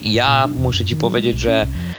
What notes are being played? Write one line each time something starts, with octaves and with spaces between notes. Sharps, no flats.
G#2
A#2
D4
E2
F#2
D#3
F#3
G#3
B1
C#4
C2
F2